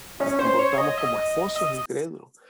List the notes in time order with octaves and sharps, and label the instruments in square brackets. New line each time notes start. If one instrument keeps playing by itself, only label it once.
[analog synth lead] C#4
C5
C#5
D#5
D#5
D#5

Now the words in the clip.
nos comportamos como esposos incrédulos.